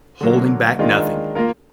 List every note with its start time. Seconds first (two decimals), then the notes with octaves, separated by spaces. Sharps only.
0.21 D3 F#3 A#3 D4
0.79 D#3 G#3 D4 F4 A#4
1.35 A#3 F4 A#4